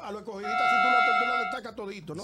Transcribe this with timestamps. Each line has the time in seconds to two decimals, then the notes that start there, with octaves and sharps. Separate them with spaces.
0.48 F5 F#5 E6